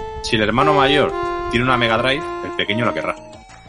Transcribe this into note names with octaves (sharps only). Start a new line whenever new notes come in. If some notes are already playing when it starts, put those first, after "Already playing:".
Already playing: A4
G4
F4
F4
F4
D#4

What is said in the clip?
si el hermano mayor tiene una Mega Drive, el pequeño la querrá.